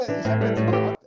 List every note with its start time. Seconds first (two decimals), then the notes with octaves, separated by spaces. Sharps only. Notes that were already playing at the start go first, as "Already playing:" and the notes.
0.08 E3 D4
0.25 A2 C4
0.41 G3 A3
0.56 A2 A3
0.67 F4
0.72 E3 G4